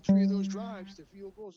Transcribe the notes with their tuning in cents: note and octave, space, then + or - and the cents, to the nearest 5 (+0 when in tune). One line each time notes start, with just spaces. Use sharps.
G3 -10